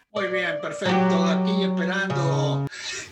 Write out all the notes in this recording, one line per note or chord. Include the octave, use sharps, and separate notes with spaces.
D5
F#3 F#4 G4
C#3